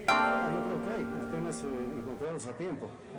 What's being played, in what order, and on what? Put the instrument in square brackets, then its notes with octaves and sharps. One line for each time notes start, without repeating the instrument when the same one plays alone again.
[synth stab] A3 C4 D4 [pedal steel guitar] A#3 G4 F5 [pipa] G5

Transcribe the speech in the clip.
Ah, yo creo que hay. El tema es eh, encontrarlos a tiempo,